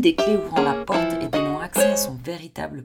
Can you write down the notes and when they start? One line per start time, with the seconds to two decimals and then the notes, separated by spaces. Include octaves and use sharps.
0.18 G4 E5
0.56 A#3 C#4 G#4
0.92 E3 F3 E4 A5
1.33 F#4 G#4 D#5 F#5
1.76 G#3 C5 C#5